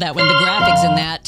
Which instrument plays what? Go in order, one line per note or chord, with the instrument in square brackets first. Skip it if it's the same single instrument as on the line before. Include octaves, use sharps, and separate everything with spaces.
[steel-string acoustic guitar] C#5 [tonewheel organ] C6 F6
[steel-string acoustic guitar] F2 F5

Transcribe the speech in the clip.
that when the graphics in that